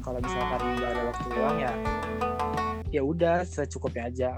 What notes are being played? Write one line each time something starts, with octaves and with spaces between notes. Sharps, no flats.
F#3 F#4
D3
B3 F#4
B3
D4
F#4
A3 F#4
B3
E3 A3
D4
E3 A3
B3
D3 A3
F#4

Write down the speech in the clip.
Kalau misalkan nggak ada waktu luang ya ya udah secukupnya aja.